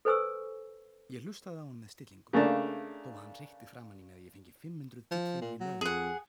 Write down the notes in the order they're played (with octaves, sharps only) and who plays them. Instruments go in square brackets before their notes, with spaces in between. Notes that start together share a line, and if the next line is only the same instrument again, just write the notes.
[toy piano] A4 B4 C5 G#5 C#6 E6
[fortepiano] C#3 A3 A#3 D4
[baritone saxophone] F3
A#2
F#3
[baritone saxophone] F2 [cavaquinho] G#4 F#5